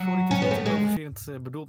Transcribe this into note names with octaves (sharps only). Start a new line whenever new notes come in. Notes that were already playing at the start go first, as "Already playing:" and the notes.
Already playing: F#3
C#4
B3
A3
G#3